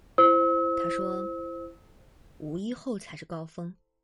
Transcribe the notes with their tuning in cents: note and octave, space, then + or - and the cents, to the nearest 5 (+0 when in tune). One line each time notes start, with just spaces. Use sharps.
E4 +30 C5 +0 E6 -40